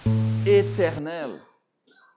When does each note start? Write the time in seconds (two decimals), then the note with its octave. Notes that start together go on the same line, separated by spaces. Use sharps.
0.06 A2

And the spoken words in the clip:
éternelle.